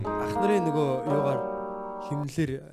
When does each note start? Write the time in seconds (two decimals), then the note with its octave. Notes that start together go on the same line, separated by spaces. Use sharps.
0.05 G#3 D#4
0.35 A#3
1.07 F#3 G3